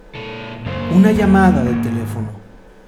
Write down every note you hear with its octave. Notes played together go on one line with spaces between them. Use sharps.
A#2 A4
F#2 C#3 A#3 C5
E2 G#3
G#1 G#2 C#3